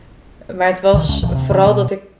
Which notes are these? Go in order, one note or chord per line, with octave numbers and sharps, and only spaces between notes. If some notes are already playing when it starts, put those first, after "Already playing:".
B1 D3 D#3
C#2 G#3 C#4
D1 A#1 F3
D2 C3
C3 E3 G3 C#4
B2